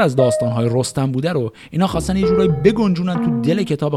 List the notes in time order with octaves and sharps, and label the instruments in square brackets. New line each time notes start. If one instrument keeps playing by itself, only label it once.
[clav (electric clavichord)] D#5
[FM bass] C#2
[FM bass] E1 [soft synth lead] A4
[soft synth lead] D#3
[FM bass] A#3